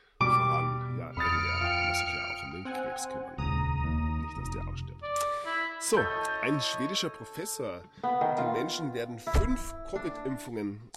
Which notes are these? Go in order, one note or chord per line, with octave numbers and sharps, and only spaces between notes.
B2 G3 D6
F2 B5 D#6 F6 A6 C#7 D7
F4 F5 G5
C4 F#5 G#5
D#1 C#2 A#5 D#6
D#2
F1
D5
E4
E4 A4 C#5 D#5 G6
B3
D#3
F4
E4
D4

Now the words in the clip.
voran. Ja, irgendwer muss sich ja auch um den Krebs kümmern. Nicht, dass der ausstirbt. So, ein schwedischer Professor. Die Menschen werden fünf Covid-Impfungen